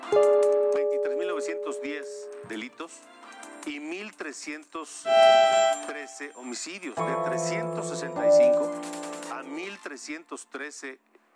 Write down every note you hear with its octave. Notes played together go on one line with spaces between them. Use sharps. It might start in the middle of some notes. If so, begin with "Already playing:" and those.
G#4 D5
E5 G5
E3 F3 A4 C#6
D4 G5